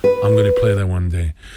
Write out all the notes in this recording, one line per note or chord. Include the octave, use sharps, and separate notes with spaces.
B4